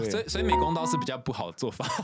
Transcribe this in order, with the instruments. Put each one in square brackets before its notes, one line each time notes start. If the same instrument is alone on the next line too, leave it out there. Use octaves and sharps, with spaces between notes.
[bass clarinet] D2
[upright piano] A#5
[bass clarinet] B3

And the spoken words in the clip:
所以所以美工刀是比较不好的做法。